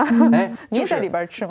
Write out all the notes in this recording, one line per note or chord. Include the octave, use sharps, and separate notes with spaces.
A#3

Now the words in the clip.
哎，你也在里边吃吗？